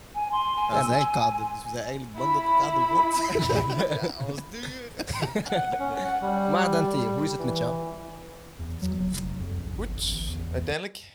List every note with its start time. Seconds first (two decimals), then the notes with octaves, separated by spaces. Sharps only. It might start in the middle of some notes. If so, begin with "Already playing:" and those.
0.15 G#5
0.32 C6
0.56 G#5
0.75 E6
0.88 G#5
2.14 E4 B5
5.49 F#5
5.79 C#4
6.05 F#5
6.22 G3
6.87 G3
7.39 E3
8.59 E2
8.82 F#3
8.97 F#1
9.12 F1
9.40 F2
9.57 A#1
9.71 G1
10.06 A1
10.27 E2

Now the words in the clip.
Ja, dat is zijn kader, dus we zijn eigenlijk bang dat de kader valt. Ja, was duur. nee, nee. Maar Dante, hoe is het met jou? Goed, uiteindelijk.